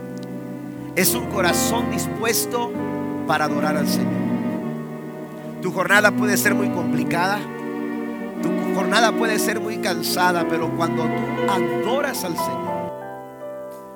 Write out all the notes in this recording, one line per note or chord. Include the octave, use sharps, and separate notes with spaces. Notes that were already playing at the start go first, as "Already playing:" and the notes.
Already playing: F#3 B3 D4
F2 D#3 A#3 F4
G#2 F#3 B3 D4 G#4
A#2 F#3 B3 D#4
D#3 A#3 D#4 F#4
B2 F#3 B3
A#3 D4 F#4 A#4 D5
F#3 A#3 D#4 F#4
A#2 F3 A#3 F4 G#4
A#3 F4 B4
G#2 F3 B3 F4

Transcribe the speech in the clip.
Es un corazón dispuesto para adorar al Señor. Tu jornada puede ser muy complicada tu jornada puede ser muy cansada, pero cuando tú adoras al Señor,